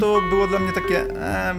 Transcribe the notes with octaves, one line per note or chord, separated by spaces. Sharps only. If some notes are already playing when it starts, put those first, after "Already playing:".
F#4 C#6
G4